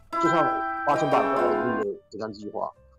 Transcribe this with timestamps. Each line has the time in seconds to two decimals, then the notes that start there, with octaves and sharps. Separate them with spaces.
0.13 E4
0.25 G5
0.91 E3 D#5 G5
1.11 C#3 A4
1.36 B3 F4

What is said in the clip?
就像八千八百亿的减碳计划，